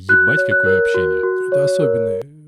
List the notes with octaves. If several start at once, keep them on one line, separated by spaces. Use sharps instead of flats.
F#4 F#6
C#5
F#6
A#4
F#4
F#4
C#5
A#4